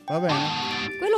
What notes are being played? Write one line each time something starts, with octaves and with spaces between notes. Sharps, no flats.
G5
G#2 B2 A5
A6 D7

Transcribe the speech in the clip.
va bene? Quello